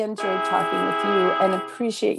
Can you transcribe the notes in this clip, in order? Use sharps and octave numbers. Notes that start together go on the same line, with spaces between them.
C3 E4 G#4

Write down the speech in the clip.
enjoyed talking with you and appreciate